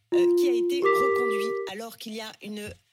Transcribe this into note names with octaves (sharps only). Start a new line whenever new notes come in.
F4
G4 A#4 D6 B6